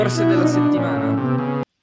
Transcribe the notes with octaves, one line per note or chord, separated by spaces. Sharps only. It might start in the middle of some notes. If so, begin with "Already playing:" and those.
Already playing: B2
E4
D4
D#4
D4
A#2 C#4
A2
C3 B3
C#3